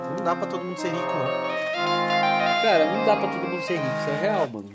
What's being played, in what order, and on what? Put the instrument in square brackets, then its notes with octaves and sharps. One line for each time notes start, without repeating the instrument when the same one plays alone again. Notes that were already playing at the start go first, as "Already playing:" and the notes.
Already playing: [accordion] C#3 F3 C4
[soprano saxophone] C5
C#5
[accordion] C3 F3 C4 D#4 [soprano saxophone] C5
[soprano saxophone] C#5
C#5
C#5
C#5
D#5
[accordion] D#3 G#3 C4 F4 [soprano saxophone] F5
[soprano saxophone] F5
F5
G5
D#5
F5
[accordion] G#2 D#3 G3 A#3 C#4 [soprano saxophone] D#5
[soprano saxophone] C5
G#4
A#4
C5
[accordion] D#3 G#3 [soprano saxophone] D#5
[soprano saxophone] G5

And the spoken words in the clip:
Não dá pra todo mundo ser rico, não. Cara, não dá pra todo mundo ser rico. Isso é real, mano.